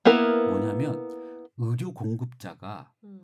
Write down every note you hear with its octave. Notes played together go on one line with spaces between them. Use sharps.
A#3 B3 E4 A#4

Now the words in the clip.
뭐냐면 의료 공급자가 음.